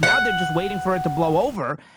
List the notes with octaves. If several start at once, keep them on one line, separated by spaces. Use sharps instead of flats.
F#5